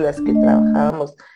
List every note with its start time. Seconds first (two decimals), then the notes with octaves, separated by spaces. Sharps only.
0.17 D4
0.26 A3
0.35 D#5
0.44 A3